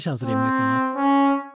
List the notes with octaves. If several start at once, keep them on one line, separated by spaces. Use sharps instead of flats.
C4
C#4